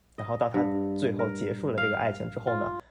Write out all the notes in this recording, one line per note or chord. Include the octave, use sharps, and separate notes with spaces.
D#5
G2
A#4
F5
F4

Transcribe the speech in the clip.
然后到他最后结束了这个爱情之后呢，